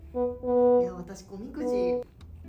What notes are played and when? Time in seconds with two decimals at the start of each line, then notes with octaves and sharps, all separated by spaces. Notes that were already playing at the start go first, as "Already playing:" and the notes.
0.15 B3
0.44 B3
1.60 B3